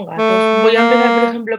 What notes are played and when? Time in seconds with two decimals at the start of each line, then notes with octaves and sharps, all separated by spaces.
0.18 A3
0.76 A#3